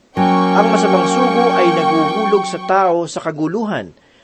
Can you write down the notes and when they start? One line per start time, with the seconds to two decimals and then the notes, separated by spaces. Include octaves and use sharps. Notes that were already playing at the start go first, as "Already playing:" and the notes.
0.17 F#3 A#3 C#4 G5 C#6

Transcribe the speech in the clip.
Ang masamang sugo ay naguhulog sa tao sa kaguluhan,